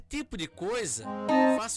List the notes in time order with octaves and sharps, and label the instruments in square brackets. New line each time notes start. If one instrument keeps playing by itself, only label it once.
[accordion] G#3 C4
[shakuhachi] C4 [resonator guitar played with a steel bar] D#4 [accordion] D#5 A5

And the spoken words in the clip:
tipo de coisa faz